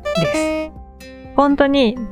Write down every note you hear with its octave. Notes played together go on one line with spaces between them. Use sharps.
D5
E5
D5
D#4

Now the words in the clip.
いです。本当に